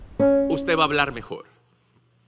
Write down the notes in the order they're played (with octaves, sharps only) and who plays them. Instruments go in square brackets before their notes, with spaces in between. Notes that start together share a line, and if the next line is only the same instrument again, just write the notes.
[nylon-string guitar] C#4